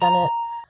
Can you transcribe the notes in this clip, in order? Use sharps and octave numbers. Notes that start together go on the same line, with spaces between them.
A#5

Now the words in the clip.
done it